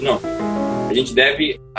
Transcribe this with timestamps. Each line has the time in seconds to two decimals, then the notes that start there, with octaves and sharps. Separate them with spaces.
0.24 E4
0.40 G#3
0.56 C#4
0.70 B2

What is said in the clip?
Não. A gente deve